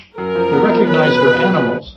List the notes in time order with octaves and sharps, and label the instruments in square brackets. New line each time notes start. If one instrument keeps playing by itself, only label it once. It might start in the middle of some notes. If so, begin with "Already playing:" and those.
[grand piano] F#2 [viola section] A#4
[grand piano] F3
B3
F3
[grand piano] C#4 [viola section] B4
[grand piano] B2
G#4
B2
F3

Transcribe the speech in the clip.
They recognize they're animals.